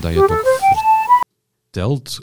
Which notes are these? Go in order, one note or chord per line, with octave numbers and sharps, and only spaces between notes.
G4
A4
C5
G5
A5
B5